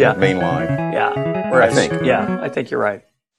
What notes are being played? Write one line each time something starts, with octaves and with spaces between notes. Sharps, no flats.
C#3 B4
C#3 F#5
E3 C#5
C#3
E3 E5
C#3
E3 G#5
G#4
C#3 E5
E3
F#3 G#5
G#3
E3 F#5
C#3 G#4
E3 C#5
E3
F#3 B3
G#3
F#3 C#5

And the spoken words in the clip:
Yeah, mainline. yeah. Whereas, I think. Yeah, I think you're right.